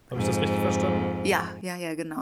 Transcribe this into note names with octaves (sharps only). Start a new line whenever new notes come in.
F2 G#2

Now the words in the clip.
Habe ich das richtig verstanden? Ja, ja, ja, genau.